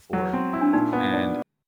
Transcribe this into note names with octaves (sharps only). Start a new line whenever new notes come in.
F#3
C4
E4
D4
A#2 D#4
B3
D4